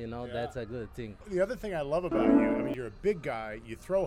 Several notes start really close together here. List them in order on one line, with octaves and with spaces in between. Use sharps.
E4 A3 B3 C#4 D4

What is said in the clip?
You know, Yeah. that's a good thing. The other thing I love about you, I mean, you're a big guy, you throw